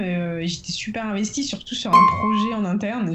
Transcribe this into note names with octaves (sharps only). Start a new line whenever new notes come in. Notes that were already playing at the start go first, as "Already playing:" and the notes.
C6 C#6